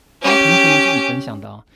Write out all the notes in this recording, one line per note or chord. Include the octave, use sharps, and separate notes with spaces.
C#4 G4